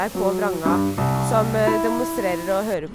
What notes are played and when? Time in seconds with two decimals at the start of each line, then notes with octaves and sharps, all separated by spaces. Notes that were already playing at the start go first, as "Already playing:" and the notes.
0.15 F#3
0.65 G2
0.98 C2
1.67 E4